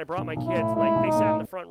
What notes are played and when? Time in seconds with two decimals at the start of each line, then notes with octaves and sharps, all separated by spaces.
0.17 B1
0.36 B1
0.47 E4
0.56 A2
0.76 G#3 E4
0.95 B1
1.06 D#4
1.16 A2